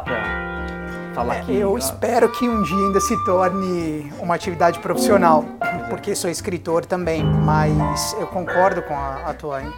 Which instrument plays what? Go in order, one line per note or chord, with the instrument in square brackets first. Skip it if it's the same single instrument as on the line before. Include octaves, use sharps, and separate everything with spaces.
[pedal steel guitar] F3 G4 A#4 B4
[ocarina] D6
[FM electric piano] D6
A#3 C4 F#4
[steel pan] F5
[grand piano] G#1 D#2 G#3 G#4 F#7
D5 F5 A5 B5 C6 D6
B4 C#5 F6 F#6 G#6 A6